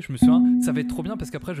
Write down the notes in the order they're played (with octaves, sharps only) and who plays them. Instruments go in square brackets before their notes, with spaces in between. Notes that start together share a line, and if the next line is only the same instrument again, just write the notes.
[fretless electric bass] B3